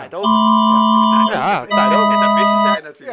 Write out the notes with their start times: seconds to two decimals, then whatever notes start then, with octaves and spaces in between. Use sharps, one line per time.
0.23 A3 B5 C6 D6
1.71 G#3 E5 B5 D#6